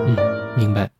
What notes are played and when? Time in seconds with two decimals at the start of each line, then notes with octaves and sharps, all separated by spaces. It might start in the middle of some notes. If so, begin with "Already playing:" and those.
Already playing: A2 A#4
0.18 A2 D5